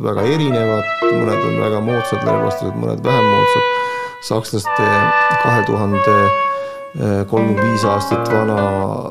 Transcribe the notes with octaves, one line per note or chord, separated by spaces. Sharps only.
D3 A#3 D#4
E5
F4 A#4
C#5
C#5 D5 G5
B3 E5 B5
B4
B4 D5 A5
C#5
G3
C5
C#4
A#2
B4
D4